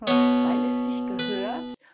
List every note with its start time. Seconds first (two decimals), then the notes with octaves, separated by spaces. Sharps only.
0.07 B2 B3 C#5
1.19 B4